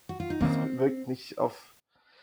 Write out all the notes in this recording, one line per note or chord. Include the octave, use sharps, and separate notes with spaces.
F#4
F4
D#4
D#3 A#3 C4 C#4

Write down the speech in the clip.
das wirkt nicht auf